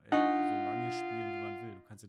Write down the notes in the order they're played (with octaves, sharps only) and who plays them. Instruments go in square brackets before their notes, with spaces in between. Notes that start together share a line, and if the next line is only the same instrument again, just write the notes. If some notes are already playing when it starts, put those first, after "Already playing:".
[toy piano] D4 D#5 C#6 [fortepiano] D#4 [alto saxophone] F4 [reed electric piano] F#5